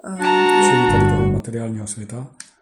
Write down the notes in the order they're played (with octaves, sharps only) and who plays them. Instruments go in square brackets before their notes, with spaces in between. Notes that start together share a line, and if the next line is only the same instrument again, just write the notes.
[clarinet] D4 [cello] F#4 [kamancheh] A5 A#5
[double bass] G1